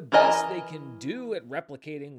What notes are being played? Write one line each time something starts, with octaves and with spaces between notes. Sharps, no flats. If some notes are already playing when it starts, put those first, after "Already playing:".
E3 E4 A#4 D#5 G#5